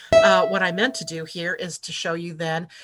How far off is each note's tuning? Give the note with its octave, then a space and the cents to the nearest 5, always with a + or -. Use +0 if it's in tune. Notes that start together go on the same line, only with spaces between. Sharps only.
E5 -10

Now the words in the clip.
Uh, what I meant to do here is to show you then